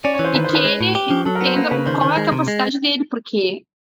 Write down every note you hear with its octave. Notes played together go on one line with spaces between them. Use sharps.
C#4 D5
C#5
E3
C5
D#3 B4
C5
D#3
B4
G#3
A2
G4
F3
F#3 A4
A#4
B3
C5
A#3 B4
C#3 B4
D#3 C5
D#3 C5
G#3
C3
G#3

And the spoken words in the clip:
e que ele entenda qual é a capacidade dele, porque